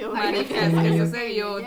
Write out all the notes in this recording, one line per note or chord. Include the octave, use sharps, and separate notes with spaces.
E3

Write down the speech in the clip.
Marica, es que eso se okay?" vio Yes.